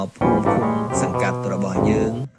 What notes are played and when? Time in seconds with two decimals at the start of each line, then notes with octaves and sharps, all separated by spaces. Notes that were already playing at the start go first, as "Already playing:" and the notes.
0.21 A#1 E2 G3 C#4 G5
0.45 A1 G2 A3 A#3 D5 F#5
0.61 G3 G#3 C#5
0.90 F#2 C3 G4
1.14 B2
1.75 G#1 D2 C3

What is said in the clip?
ភូមិឃុំសង្កាត់របស់យើង